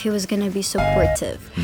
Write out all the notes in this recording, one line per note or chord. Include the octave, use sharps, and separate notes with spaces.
G1 D#5 F5 G#5